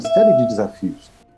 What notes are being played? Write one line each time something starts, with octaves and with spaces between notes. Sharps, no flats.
E5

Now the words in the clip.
série de desafios.